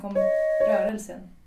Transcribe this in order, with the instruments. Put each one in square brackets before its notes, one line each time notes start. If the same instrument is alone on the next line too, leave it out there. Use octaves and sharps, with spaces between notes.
[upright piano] C#5 [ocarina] D#5
[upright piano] C#5